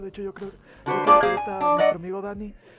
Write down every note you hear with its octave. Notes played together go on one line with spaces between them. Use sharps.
D3 F#4 B4 C5
A#3 D4 F4 G#4 C5 D5
A#2 A#3 G#4 C5 F5
G#5
D4
F#3 D5 D#5 F#5